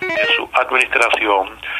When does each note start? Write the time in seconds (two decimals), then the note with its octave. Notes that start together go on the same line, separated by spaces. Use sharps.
0.02 F#4
0.09 E4
0.17 D#5
0.24 A#4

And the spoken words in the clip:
de su administración